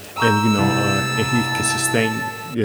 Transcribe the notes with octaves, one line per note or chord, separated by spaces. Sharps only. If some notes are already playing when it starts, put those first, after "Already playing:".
A#5 C#6 E6 G6
C2 A5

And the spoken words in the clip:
and you know, uh, and He can sustain you.